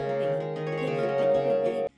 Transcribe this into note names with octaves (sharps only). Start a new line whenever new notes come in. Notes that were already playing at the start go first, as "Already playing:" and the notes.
Already playing: C#3 G#4 A#4
A#3
D#3
G#3
D#3 D#5
C#5
G#3
C#5
C#3 D#5
F#3 A#4
D#5
A#3 D#4
C#3
C#3
F#3